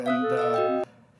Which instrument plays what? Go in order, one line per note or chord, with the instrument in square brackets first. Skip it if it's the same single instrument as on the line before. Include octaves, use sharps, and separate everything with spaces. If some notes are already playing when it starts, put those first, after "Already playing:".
[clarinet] E5 [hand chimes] F5 D#6 F#6
[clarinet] A4
[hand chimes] D#5 F5 E6
F#4 D#5 G5
[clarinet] C4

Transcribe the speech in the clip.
And uh,